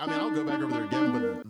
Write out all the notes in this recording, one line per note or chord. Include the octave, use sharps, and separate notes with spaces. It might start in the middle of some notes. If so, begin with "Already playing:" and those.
D4 D#4
D4
D4
D4 D#4
B3
A#4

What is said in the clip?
I mean, I'll go back over there again, but